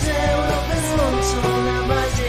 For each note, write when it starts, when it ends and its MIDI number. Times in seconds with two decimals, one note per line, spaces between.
0.19 0.69 78
0.82 1.12 63
1.12 1.36 67
1.44 1.84 66
1.88 2.04 67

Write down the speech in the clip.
że Europę złączą na bazie